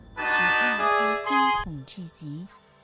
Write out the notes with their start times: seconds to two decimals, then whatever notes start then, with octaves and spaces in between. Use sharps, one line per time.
0.18 D4 D#4 F#4 B4 D#5 A5
0.79 G#4 D5 E5
1.26 G#4 C6